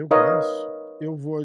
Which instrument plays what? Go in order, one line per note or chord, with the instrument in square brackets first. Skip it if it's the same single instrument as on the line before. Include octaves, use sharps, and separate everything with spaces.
[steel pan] D#4 A#4 B4 C#5 D#5 F5